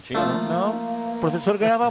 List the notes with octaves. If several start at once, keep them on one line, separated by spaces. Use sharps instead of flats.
F3 A3 A#3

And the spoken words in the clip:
tinha, não? Não. O professor ganhava